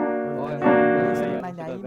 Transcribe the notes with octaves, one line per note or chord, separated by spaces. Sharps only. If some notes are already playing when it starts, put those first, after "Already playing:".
Already playing: A#3 D4 F#4
A#3 D4 F#4